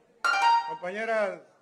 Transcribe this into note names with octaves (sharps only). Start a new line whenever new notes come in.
F6
G5
A#5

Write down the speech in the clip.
compañeras,